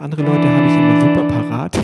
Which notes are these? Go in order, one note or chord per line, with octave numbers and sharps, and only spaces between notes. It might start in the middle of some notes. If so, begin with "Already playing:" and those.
E3 D4 D5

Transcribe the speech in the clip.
andere Leute habe ich immer super parat.